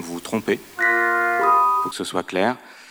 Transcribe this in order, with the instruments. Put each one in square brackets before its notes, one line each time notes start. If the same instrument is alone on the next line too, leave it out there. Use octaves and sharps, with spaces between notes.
[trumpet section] A#3 F4 [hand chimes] F#6 A#6 B6
[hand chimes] G4 B5 D#6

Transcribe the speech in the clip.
vous vous trompez. Il faut que ce soit clair.